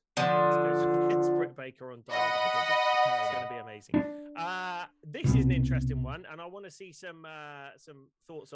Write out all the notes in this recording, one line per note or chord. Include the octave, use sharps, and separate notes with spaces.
D3 F3
D#5 F#5 B5
D4
C2 B2